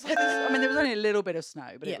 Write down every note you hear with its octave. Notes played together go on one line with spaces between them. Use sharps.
C#4 A4 F5 G6